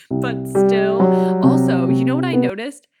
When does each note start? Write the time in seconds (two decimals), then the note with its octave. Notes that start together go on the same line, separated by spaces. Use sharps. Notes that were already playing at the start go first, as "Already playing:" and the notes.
0.10 C2
0.55 G3
1.00 F#3
1.43 C3
1.88 C3
2.33 B3